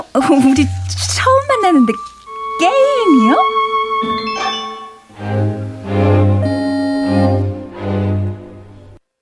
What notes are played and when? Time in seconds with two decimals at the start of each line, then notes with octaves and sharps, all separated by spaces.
0.21 G5
0.57 F#2
1.51 D6
2.30 A4 C#6
6.43 C#4 D#5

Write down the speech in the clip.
어, 우리 처음 만나는데 게임이요?